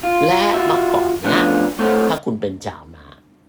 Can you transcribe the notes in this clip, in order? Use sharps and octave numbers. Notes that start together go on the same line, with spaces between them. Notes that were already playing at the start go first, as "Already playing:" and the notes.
F4
F4 F#4 E5
F3 A3 B3 C#4 D4 F4
A3 C4 A4 C#5 F5 F#5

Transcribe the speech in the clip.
และเมื่อก่อนเนี้ยถ้าคุณเป็นชาวนา